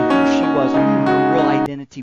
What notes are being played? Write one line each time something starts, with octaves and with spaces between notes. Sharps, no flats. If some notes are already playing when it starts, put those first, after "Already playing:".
Already playing: A#2 A#3 D#4 F#4
C#4
C#4
C#3 G#3 D#4
F#4
D#4